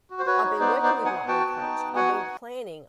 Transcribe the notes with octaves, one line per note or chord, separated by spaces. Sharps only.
F#4
C5
F#4 B4 C#5
D#4
B3 C5 D5
D#4
C5 D5
B3
F#5 G#5
B3
F#4 G5 A5
B3
D#4
B3
F#4 F#5 G#5
D#4